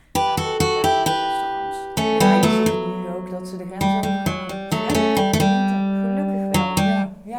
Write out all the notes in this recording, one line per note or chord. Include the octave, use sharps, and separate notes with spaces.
G4 B4
F#4 A4
F#4 A4
E4 G4
G4 B4
A3 C#4
G3 B3
F#3 A3
F#3
G3
G3
F#3
G3
F#3 A3
D4
A3 C#4
G3
A3
G3
F#3
G3